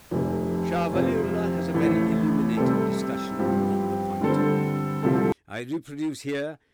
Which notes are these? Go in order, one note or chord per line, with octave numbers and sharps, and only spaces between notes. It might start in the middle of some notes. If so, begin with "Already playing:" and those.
F1 F2 C3
F2 C3 F3 C4
A1 A2 A3
C3 G3 C4 A4
G2 F3 C4 G4
D3 G3 C4 A4 C5
C2 C3 F3 C4 A4